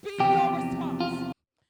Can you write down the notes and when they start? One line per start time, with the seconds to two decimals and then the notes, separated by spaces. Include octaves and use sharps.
0.19 E2 C3 F3 G4
1.00 F4